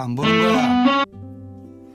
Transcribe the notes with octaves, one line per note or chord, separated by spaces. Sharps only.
A3
B3
C#4